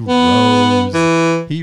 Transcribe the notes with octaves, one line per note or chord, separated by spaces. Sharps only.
B3
E3